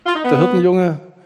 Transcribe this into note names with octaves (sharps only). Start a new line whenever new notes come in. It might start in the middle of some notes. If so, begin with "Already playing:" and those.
F4
D#4
B3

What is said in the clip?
der Hirtenjunge